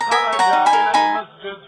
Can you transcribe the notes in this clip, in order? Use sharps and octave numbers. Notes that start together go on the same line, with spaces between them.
A#5
A#4 E5 G#5
C#5
F#5 A#5
D#4
G#5 B5
A#4
D#4 G#5 B5